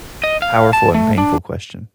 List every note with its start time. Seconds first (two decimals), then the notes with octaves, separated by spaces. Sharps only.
0.24 D#5
0.42 F5
0.73 A5
0.94 A3
1.18 D4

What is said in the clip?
powerful and painful question.